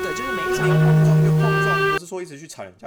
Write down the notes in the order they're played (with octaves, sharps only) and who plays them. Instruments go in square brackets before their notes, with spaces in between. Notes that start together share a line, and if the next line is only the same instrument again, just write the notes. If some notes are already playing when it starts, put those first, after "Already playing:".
Already playing: [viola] F#4
[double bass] D#3
[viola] G4